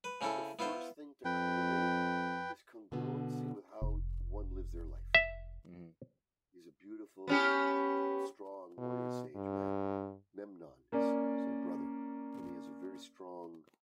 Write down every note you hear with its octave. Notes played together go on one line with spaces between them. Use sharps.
B4
C#3 C4 C#4 E4 A4
B3 E4 F4 C5
F2 B4 G5
B2 D3 B3
F1
E5
B3 C#4 G4
B2
G2
A#3 C#4 D5